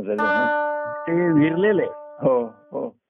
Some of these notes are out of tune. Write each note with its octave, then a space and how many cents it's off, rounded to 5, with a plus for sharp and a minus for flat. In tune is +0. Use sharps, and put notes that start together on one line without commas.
D4 +15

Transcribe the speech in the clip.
झाले ते विरलेलं आहे. हो हो.